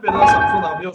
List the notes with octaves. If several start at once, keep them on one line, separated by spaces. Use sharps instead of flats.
A5
C#6
G#5
G6